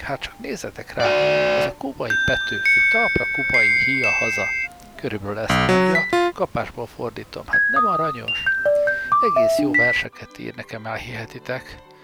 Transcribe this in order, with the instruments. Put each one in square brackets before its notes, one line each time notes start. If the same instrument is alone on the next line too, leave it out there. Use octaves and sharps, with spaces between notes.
[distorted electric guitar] F#4 D5
[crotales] G6
C#7
C7
E7
[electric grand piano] B1
F#3
B6
F4
[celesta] G#6
D#6
F7
G6
D5
G6
D6
E5
D4
B6